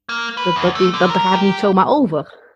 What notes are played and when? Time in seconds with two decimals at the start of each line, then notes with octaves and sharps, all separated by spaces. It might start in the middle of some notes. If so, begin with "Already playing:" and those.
0.09 A#3
0.37 B4
0.56 E2
0.75 A3
0.94 D3
1.09 A#4
1.35 G4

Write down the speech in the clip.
dat, dat, is, dat gaat niet zomaar over.